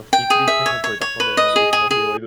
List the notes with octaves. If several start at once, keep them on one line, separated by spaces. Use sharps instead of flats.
G5
G#4
E5
C#5
C#5
C#5
B4
D#5
G#4
G#4
G#4